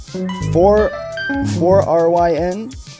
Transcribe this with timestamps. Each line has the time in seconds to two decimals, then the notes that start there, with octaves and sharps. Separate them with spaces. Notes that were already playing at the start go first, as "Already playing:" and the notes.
0.14 F#3
0.29 B5
0.41 G#1
0.62 C2
0.79 D5
0.93 E5
1.17 G6
1.29 C#4
1.42 G#2
1.56 F3
1.71 G1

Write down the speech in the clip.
four, four R Y N.